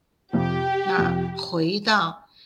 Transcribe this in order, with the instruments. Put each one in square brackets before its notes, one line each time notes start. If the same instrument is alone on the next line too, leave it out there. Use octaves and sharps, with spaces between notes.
[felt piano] F2 C3 F3 [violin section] G4
[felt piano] F2 C3 F3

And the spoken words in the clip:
那回到